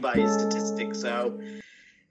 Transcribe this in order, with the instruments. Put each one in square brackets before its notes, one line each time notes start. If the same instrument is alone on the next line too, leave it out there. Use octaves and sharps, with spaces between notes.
[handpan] G#3 C#4 A4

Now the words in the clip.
by his statistics. So